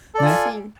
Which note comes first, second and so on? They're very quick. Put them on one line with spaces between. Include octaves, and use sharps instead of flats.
A4 D5 F4 G#5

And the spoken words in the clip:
né? Sim.